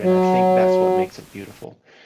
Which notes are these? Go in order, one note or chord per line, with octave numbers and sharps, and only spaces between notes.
F#3